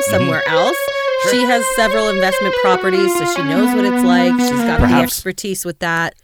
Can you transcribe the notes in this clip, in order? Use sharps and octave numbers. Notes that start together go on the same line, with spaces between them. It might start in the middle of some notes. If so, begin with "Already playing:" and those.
Already playing: C#5
B4
C5
C#5
C#5
C5
B4
C5
C#5
C5
B4
F#4
F4
F4
C#4
B3
B3
A#3
B3